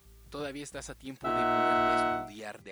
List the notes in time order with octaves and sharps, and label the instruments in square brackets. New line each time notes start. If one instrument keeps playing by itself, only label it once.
[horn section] A#2 D#4 E5 F#5